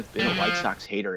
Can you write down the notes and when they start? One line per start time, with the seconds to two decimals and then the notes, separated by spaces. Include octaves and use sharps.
0.19 G3
0.26 F3
0.33 F#3
0.40 F3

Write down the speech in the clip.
of been a White Sox hater,